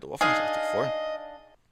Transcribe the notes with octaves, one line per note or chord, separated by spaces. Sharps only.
D4 D#4 G#4 D#5 F5